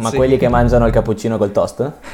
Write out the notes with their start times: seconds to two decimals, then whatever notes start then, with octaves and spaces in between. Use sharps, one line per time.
0.16 C#2 B3
0.51 E1 D#2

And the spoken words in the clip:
Ma, quelli che mangiano il cappuccino col toast?